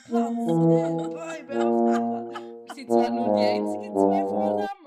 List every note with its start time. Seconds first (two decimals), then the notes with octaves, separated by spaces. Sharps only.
0.12 A#3
0.47 E3
1.51 A#2
2.90 A#2
3.25 G#2
3.95 G2
4.29 G#2